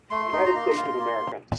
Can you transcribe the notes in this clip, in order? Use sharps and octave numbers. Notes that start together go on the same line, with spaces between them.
A3 C6
D#4
A#5
A#3 C6
F4
A#3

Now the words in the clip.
the United States of America,